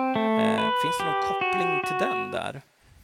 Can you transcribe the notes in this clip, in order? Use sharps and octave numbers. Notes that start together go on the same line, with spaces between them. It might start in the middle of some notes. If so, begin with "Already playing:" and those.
Already playing: C4
A3
B4
G4
F#4
F#4